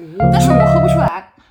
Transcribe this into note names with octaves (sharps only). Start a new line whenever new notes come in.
D2 C#3 F3 F5
D#5
E5